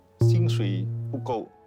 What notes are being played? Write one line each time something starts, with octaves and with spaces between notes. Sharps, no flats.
A#2